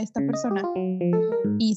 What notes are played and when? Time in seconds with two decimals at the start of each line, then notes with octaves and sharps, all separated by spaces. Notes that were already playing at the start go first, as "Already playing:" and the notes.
0.18 C#3
0.33 D#5
0.51 G4
0.64 F4
0.76 F#3
1.01 F3
1.13 A4
1.32 A#4
1.44 G#2